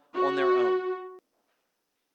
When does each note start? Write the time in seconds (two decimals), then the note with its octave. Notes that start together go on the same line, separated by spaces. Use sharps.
0.15 F#4